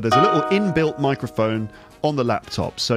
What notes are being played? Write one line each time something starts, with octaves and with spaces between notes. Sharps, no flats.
D#4 F#4 A#4 D#6 F#6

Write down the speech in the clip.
there's a little inbuilt microphone on the laptop, so